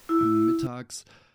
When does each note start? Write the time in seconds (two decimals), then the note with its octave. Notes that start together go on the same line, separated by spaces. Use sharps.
0.09 E4